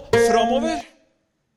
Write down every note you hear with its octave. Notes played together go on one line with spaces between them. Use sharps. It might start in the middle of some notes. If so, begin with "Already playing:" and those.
A#3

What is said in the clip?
framover.